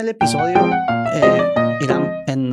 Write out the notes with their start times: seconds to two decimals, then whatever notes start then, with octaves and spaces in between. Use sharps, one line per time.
0.21 A#2 G5
0.38 F#5
0.55 F3 G#3 C4 G5
0.72 F#5
0.88 A#2 F5
1.06 E5
1.22 F3 G#3 C4 D#5
1.39 D5
1.56 A#2 D#5
1.89 F3 G#3 C4